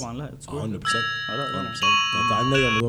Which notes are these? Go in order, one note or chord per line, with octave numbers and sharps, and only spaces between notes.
E6 G#6 A#6 F7
C#6 D#7 F7 F#7
F#6 G#6 D7 E7 F7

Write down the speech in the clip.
طبعا لا it's worth 100% it آه، لا طبعاً. 100% مم. طب تعال نرجع لموضوع